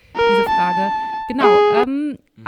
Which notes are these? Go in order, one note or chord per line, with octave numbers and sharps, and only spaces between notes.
A#4
A5
G#4